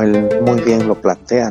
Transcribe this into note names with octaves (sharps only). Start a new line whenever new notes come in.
C4
A3
F#3
E3
D#3
E3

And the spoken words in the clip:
él muy bien lo plantea,